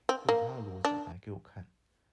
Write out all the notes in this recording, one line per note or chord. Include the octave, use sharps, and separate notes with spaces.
C4
A#3
D4